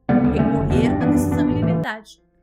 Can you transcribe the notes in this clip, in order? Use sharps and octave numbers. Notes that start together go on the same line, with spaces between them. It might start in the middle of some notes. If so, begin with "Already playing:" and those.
D3 G3 B3
D2
D3 A3 C#4
F#1
E2 B2
G2
E3 B3 D4
F#2
E3 B3 D4
A1
E3 A3